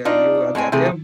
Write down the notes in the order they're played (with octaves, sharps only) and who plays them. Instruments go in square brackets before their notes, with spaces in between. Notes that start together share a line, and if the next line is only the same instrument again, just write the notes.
[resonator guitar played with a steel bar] D4 D#4 F4
A2 G#3 C4 G#5
C3 E3 A3 G#4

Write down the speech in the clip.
aí eu até